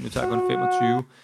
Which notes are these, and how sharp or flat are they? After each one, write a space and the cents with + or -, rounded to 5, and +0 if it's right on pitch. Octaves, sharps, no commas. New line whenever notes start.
F#4 -20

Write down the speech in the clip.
Nu tager jeg kun 25.